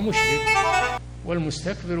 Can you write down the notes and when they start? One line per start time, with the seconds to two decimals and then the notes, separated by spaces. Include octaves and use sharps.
0.12 A4
0.46 A4
0.55 G4
0.63 E4
0.72 F#4
0.80 B3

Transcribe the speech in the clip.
مشرك. والمستكبر